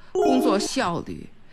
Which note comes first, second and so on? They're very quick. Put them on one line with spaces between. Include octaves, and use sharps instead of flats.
F#4 G#4 F5 D#4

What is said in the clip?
工作效率，